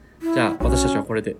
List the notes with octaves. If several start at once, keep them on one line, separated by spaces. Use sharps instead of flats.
E4
B1 C#4 F#4